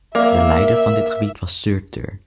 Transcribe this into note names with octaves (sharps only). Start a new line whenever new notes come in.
A#3 D5 E5 F5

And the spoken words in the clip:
De leider van dit gebied was Surtur.